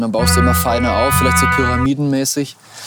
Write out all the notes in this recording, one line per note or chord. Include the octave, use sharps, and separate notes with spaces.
E2 C3 F3 B3
E1 B3
E2 C3 F3
E1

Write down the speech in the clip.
dann baust du immer feiner auf, vielleicht so pyramidenmäßig.